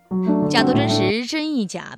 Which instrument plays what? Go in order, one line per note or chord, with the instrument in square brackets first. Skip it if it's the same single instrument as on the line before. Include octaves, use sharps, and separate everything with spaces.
[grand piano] F#3
A3 D4
D3
G3 C4 F#4
A2
A3 D4